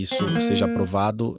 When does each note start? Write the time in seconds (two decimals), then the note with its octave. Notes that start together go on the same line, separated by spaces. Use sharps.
0.11 C4
0.19 F#3
0.27 E3
0.35 A#3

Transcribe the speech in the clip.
isso seja aprovado